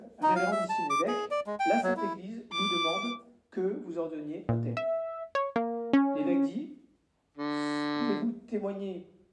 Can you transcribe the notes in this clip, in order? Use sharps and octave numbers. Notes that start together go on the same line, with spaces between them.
D#4
F5
E5
A5
D6
G#4
D5
G#3
G5
F#3
E4
D6
A#2
E5
C#5
A#3
C#4
D3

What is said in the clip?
révérendissime évêque, la Sainte Église vous demande que vous ordonniez un tel. L'évêque dit Pouvez-vous témoigner